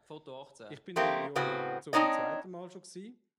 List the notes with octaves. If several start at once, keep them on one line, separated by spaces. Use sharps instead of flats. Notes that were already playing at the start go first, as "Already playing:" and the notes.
F3 A3 A#3 C4 G4
A2 C#3 B3 C4 F#4
C4 D4 D#4 C#5 D#5